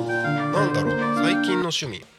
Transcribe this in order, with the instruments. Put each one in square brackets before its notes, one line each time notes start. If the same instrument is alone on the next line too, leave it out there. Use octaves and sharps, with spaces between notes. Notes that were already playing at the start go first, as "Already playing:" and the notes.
Already playing: [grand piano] A#2 F4
[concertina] G5
[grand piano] D3 [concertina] F5
[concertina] D5
[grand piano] D3 [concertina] C5
[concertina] C5
[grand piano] A#3 [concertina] C5
[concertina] D5
[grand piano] D4 [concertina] F5
[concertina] G5
A#4